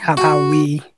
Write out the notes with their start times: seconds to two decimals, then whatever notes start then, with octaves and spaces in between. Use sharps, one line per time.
0.17 F#4